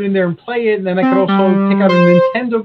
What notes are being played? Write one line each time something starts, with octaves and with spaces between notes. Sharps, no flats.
C4
G3
C5